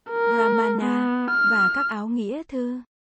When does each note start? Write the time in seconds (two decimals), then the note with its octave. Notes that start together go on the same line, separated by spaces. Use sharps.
0.11 A#4
0.81 B3
1.30 F6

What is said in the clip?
Brahmana, và các áo nghĩa thư.